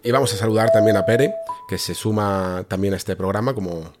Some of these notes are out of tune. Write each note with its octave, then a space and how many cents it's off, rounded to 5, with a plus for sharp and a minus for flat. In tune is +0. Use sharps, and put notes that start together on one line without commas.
B4 -45
E5 +0
B5 +10